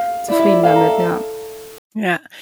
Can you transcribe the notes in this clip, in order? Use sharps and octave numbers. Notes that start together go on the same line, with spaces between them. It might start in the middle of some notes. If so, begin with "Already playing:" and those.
Already playing: F5
E4 D5
E5
D5
A4 F5
A#5
E5